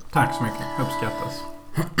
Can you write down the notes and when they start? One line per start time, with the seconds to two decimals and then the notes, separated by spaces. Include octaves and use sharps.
0.16 D4 E4 G#5 B5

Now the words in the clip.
Tack så mycket. Uppskattas.